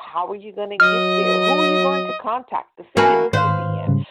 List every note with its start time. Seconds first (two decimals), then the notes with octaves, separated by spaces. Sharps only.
0.80 F#3 D#5 F6
2.97 E3 A#3 C#4 F#4 B4 A5
3.33 G#2 D#3 B4 C5 F5
3.87 G#2 C#3 G3